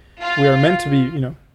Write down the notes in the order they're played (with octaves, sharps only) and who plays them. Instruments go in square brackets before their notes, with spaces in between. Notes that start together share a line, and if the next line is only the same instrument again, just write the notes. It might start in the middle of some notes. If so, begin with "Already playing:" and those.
[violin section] F4